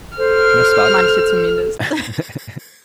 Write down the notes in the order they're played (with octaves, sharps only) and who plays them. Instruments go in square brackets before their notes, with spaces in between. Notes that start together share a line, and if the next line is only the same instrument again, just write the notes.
[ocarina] A4 [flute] C5 [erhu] F6